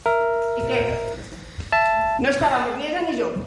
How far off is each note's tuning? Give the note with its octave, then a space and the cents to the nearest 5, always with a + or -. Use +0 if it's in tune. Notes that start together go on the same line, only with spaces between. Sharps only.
A#4 +0 E5 +20
E5 +25 A5 +0